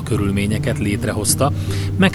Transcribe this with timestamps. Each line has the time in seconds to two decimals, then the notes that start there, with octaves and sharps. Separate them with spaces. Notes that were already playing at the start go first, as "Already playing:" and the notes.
Already playing: F1 D#2
0.13 F1
0.52 D3 D#4
0.90 A#2 A#3
1.29 G2 D#3
1.67 G2 G4